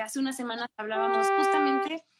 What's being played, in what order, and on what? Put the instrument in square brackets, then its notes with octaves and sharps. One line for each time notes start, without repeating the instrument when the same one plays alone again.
[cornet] G4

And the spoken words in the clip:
Hace unas semanas hablábamos justamente